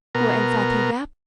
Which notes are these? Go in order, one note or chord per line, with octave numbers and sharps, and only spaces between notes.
B2 A#4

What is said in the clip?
cô em pha thi gáp.